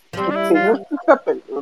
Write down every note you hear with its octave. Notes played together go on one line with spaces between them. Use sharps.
F3
G3 C4
D4
E4
F4